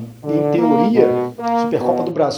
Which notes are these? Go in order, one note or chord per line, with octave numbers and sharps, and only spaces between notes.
D3
A#3
B2
A#3
B2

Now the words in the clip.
em teoria, Supercopa do Brasil.